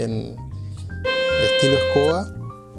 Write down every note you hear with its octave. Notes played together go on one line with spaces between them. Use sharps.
C5